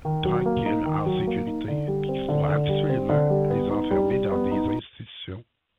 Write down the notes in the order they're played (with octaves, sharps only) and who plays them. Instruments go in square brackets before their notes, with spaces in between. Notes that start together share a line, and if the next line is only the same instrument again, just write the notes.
[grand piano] D#3
F#3
A#3
D#4
D#3
F#3
A#3
D#4
D3
G3
C4
D3
D3
G3
C4
D3
G3
B3
D#4
G3
G3
B3
D#4